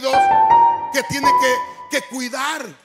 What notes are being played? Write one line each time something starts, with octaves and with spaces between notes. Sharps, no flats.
G5
A5
A#5
B5